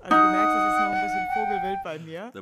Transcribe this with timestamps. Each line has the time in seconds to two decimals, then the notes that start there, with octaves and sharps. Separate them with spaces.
0.11 D#4 F#5 D#6
1.29 G5